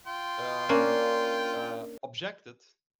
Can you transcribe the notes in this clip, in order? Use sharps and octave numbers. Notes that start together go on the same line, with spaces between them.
F4 G5 C6
A#3 C#4 D4